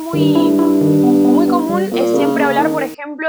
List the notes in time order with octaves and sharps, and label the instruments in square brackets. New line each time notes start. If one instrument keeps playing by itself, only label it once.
[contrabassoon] G2 [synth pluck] D#3
[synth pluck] E4
E4
D#3
B3
B3
B3
G3
[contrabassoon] A#2 [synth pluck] A#3
[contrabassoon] C#3 [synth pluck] A#3
[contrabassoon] C#3 [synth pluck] A#3
[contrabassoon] D#3 [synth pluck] D#4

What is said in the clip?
muy, muy común es siempre hablar, por ejemplo,